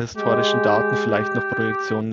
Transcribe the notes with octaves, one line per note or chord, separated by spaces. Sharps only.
G#3 G4
G4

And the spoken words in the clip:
historischen Daten vielleicht noch Projektionen